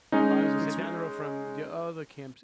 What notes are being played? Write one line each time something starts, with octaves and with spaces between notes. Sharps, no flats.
G#3 C#4 D#4